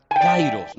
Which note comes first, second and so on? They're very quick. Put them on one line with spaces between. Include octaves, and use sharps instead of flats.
G#5 G5 D5 E5